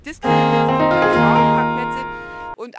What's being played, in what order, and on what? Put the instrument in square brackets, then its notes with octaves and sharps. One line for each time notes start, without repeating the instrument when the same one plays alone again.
[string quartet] D#3 A#3 G#4 [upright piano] C4
[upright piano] C4
D#4
F4
G#4
[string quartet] D#2 D#3 A#3 G#4 D#5 [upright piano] F4
[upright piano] A#4